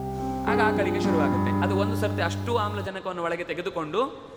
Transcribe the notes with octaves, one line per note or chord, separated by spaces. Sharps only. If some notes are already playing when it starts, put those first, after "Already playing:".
Already playing: C2 C3 G4
C4
G2 G#4
F3
G2
G2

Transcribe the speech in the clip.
ಆಗ ಆಕಳಿಗೆ ಶುರುವಾಗುತ್ತೆ. ಅದು ಒಂದು ಸರ್ತಿ ಅಷ್ಟು ಆಮ್ಲಜನಕವನ್ನು ಒಳಗೆ ತೆಗೆದುಕೊಂಡು